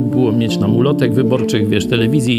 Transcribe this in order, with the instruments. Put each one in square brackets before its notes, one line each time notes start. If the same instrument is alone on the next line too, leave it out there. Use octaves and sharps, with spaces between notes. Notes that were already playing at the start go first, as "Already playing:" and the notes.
Already playing: [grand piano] C#3 D4
D4
D4
F3
C#3
D4
A3
A3
A3
A3
B1
A3